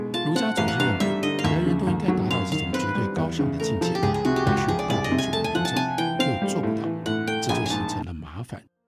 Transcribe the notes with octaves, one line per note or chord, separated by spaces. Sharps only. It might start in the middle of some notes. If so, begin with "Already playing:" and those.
Already playing: B2 G#3
F4 A5
C4 F#5
A1 F5
F#5
G2 F5
G3 E5
D3 D#5
F5
D#2 E5
C#3
D#2
F#3
F#2 F5
D#3 F5
C4 B4
G3
E2
C#3
A3 A#4
F3 A4
G4
C#2 G#4
G#4
C3 F#4
G4
C#2 F#4
G4
F3 G#4
D5
C2 D5
D#5
C3
G#5
A3 A5
G#5
F3 F#5
A5
C3 G#5
E3 G5
C4 F5
G3
A2
E3
A2 F#5
A3 G5
A#1 G#5
G#2 G#5 A5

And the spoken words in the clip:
儒家总是认为人人都应该达到这种绝对高尚的境界。但是大多数的民众又做不到，这就形成了麻烦。